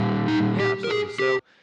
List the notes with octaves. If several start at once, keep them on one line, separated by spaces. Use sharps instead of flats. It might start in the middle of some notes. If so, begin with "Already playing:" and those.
Already playing: A#2 G3
D#4
G4
A#4
G#4
G4